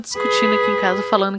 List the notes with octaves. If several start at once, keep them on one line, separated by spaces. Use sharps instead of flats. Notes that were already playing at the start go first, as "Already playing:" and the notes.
G#4 B4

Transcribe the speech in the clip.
discutindo aqui em casa falando